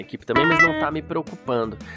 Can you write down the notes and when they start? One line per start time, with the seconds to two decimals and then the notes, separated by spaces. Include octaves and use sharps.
0.36 E4
0.44 A#4
0.52 E4
0.59 E5
0.67 D#4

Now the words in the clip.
equipe também, mas não tá me preocupando,